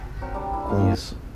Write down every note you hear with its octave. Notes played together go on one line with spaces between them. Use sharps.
F#3 C4 A#4 C#5
G3 D4
E4
A2 A3 F5 C6